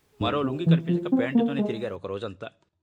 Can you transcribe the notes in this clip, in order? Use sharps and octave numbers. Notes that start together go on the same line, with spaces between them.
G#2
C3
E3
F3
C4
A#3
G#3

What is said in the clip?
మరో లుంగి కనిపించక ప్యాంటుతోనే తిరిగారు ఒక రోజంతా.